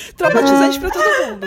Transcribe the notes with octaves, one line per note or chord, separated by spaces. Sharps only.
C5
D5
A#4
C#4